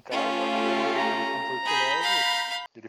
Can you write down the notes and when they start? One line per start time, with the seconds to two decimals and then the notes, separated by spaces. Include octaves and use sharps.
0.11 A3 C#4 F4 G4
0.97 A#5
1.65 G#4 B5 G6 B6
2.02 F5